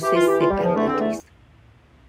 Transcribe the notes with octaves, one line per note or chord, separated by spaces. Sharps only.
E3 G4
F4
E3
G4
E2 F4
G3
E2
F3
D3 A3
C4
E2
A3